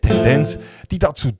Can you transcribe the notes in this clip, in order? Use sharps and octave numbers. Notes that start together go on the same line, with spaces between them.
A2 F3 A3